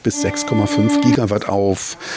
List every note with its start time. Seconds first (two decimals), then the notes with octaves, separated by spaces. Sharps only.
0.11 D4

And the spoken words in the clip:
bis 6,5 Gigawatt auf.